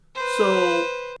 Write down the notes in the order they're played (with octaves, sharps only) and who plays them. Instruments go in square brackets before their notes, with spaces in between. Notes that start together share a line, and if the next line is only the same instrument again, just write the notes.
[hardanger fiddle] B4 C5